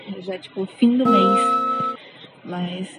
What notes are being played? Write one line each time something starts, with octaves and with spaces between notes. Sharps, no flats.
A#3 C4 E6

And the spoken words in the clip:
já tipo fim do mês. Mas.